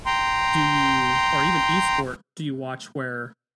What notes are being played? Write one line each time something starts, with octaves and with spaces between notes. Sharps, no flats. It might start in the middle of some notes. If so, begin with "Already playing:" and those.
G5 A#5 C6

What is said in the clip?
do you or even esport do you watch where